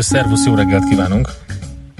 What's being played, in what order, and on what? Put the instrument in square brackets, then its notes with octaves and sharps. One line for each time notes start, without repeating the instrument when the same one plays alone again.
[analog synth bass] C#4